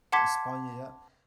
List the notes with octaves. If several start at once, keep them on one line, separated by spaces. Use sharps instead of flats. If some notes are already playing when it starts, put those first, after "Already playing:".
F#5 A5 C6 D6 G#6 B6